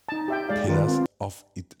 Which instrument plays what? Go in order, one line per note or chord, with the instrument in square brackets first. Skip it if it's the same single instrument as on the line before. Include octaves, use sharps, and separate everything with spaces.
[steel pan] D#4 A5
G4 E5 G5
G#3 D5 F5
[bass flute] D#3 [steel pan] F4 A#4 B4
[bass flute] C4 [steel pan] F4